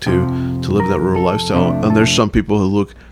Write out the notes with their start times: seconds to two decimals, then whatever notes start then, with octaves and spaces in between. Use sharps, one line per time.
0.06 F2 C3 F3
0.80 A#4
1.16 A4
1.54 F2 C3 F3 A3 D4
1.90 A4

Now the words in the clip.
to to live that rural lifestyle. And there's some people who look